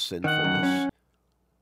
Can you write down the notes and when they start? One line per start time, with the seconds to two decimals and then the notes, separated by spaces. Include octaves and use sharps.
0.24 D#3 F#5
0.44 F#2
0.63 C#4